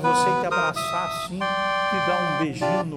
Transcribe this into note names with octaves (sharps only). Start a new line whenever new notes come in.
B3 B4
A#4 C5 D#6
E5 D#6
D5 G5 C6
D4 F4 G4 D5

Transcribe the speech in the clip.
você e te abraçar assim, te dar um beijinho no